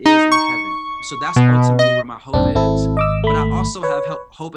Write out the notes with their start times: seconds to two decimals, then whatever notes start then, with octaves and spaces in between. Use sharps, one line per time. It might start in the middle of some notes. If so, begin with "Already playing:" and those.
0.06 D#4
0.32 C#6
1.36 B2
1.79 D#5
2.33 E1 A#1 E2 G#2 C4 D4
2.55 G#1 C4 E4 A4
2.97 D#5 D6 E6
3.24 A3 B5
3.83 B4 C#5